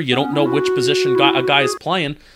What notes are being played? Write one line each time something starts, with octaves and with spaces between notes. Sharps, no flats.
B3
C#4
E4
F#4
E4
F#4
F#4
G#4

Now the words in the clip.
You don't know which position guy, a guy is playing.